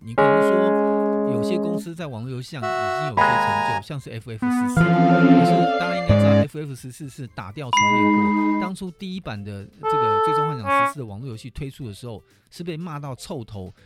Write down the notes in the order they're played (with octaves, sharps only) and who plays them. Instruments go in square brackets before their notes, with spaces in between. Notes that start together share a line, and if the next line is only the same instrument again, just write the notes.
[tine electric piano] G#3 C#4
[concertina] F#4 E5
[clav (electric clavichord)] D#2 G#3 [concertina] G#5 A#5 [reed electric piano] B5
[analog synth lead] B3
[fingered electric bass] E3 F3 [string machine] C4 C#4 A4 [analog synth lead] F5
[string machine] D5 C7
[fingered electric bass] G#2 G#3 [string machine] C#4 D#5 G#5 [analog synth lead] D5
[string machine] G#3 D#4 [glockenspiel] B5 C7
[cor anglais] A4
C#4